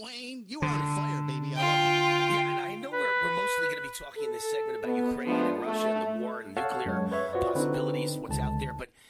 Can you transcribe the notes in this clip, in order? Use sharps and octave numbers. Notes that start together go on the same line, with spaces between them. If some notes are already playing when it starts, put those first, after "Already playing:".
D3
F4 G5
B4
A4
B2 B3
F3 G#3 A3 B3 D4
A3
A4 C#5 F5 F#5 A5
F#2 G#3 C#5
B4 C#5 E5
F4 F#4 B4 C5 D5
D3 C4 D#4 B4
C#2 D3 A5